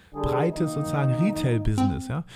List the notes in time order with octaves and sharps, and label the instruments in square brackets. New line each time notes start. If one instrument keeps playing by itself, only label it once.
[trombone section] D3 G3 G#4
D#3 A#3 D#4
[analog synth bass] C4